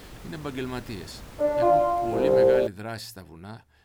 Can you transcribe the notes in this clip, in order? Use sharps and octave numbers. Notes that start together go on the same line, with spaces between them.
D4
F4
C2